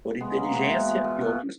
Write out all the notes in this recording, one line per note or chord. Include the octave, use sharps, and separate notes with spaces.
G#3 B3
F#3 A#3
E3 G#3
B2
B2
A#2
B2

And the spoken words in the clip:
por inteligência e outros